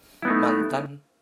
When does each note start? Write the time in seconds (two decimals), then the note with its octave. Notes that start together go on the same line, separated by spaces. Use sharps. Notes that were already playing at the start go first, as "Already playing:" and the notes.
0.22 E4
0.25 B3
0.28 D#4
0.30 A3